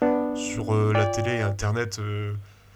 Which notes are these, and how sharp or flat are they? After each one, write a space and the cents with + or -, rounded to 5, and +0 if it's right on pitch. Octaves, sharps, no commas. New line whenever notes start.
B3 +0 D4 +0
F4 -5 D5 -20 G5 +25